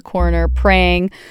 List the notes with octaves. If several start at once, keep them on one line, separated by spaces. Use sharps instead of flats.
B1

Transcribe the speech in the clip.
corner, praying,